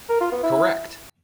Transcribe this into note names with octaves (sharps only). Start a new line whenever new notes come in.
A#4
F4
B3
E4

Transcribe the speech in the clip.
correct.